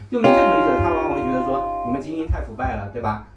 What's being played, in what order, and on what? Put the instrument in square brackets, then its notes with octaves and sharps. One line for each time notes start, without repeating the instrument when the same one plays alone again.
[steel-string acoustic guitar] C#4 D#4 G4 [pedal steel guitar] F4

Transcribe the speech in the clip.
就民粹主义者他往往会觉得说你们精英太腐败了，对吧？